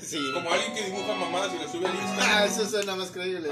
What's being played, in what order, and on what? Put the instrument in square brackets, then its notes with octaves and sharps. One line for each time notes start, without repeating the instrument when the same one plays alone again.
[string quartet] E6 F6
[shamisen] D3 C5 [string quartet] B3
[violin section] C#4 C#6 E6 [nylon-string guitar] D#5
[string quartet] G3 B3 F#4 [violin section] G#4 D#6 F6 [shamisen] A4
[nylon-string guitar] A#3 D5